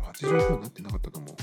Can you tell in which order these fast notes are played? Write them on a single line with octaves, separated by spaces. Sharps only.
G4 G#4 B4 F#5